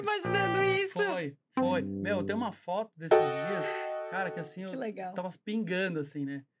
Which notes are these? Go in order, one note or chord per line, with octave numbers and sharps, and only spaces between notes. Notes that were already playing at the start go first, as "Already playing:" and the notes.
A#1 G4
G2 C4
F#4 A4 D#5 G5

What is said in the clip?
imaginando isso. Foi, foi. Meu, tem uma foto desses dias, cara, que assim, eu Que legal. tava pingando, assim, né?